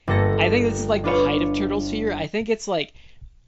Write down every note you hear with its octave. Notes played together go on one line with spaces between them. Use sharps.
G1 A#3 A4 A#6 C#7
D4 F4 B4 C#5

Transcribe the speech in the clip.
I think this is like the height of Turtles fever. I think it's like,